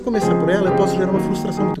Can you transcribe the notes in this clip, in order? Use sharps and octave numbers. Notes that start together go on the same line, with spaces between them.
G4
C#3 F3 G#3 C4 G#4
C#3 F3 G#3 C4 G4
D#3 F#3 A#3
D#3 F#3 G#4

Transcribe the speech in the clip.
começar por ela, eu posso gerar uma frustração muito